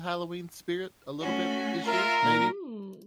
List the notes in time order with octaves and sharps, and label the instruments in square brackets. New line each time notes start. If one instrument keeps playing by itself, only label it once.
[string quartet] A3 C#4 F#4
[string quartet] F4 E5 [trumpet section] A#4
[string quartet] A#2 A#6